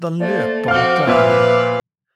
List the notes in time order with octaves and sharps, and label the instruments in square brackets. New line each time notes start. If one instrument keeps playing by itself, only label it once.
[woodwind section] F3 A#3 D5 [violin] A3
[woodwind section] F3 D6 [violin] C4 F#4 [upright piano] F5 F6
[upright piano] A#2 E5 [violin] B4 F5